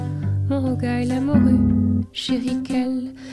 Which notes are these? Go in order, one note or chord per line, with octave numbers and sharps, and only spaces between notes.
F#2 G#3 B3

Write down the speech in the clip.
mon rogaille, la morue. Chérie, qu'elle,